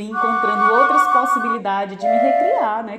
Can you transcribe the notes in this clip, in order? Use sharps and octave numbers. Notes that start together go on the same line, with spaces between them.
F#5 C#6 D6 F#6
D5 E5 F5